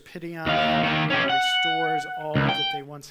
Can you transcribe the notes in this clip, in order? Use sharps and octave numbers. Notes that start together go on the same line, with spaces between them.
D#2 F5
D#3 A#3
C#4 G4
F#5
C#2
G5